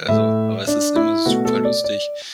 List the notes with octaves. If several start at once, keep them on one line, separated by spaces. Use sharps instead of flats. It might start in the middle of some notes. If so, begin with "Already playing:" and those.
A2 A3 E5
D4
E4
B2 A3 F#4
A4
D5
D5